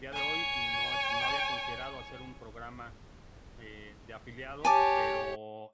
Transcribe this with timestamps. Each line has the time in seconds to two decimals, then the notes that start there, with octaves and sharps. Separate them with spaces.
0.13 C#5 G#5
4.65 G4 C#5 G#5 A5 D6